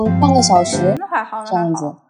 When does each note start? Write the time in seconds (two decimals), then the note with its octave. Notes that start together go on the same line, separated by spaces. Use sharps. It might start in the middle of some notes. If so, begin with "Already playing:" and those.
0.05 G2 F3 C4 F5
0.22 G5
0.38 F5
0.55 E5
0.72 D3 G3 D4 C5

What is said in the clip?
半个小时，那还好，这样子。